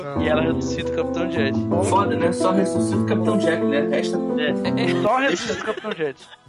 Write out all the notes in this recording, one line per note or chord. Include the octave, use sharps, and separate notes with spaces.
E2
C3
E2
B4
B4
C4
E4
A2
A2
G2
F4
B3
B3
E4
E3
A2
A2
A3
E4
E4
A3
F3
F3
C4
B3
G3
C3
F3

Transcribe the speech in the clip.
Exato. E ela ressuscita o Capitão Jet. Foda, né? Só ressuscita o Capitão Jack, né? Resta. É. Só ressuscita o Capitão Jet.